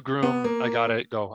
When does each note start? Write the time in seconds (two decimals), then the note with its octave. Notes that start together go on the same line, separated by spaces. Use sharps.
0.23 B3
0.44 A#3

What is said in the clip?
groom. I got it. Go.